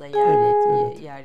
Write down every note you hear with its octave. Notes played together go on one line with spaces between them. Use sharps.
G#4 G#5